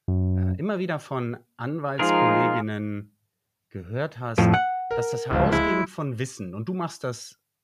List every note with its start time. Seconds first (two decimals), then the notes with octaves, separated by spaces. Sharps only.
0.08 F#2
1.99 F3 G#3 D#4 F4 G#4 A#4
4.38 F2 A2 F3
4.54 F#5
4.91 A#4
5.31 D1 C#2 F3
5.53 G#3 E4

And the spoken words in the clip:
äh, immer wieder von Anwaltskolleginnen gehört hast, dass das Herausgeben von Wissen, und du machst das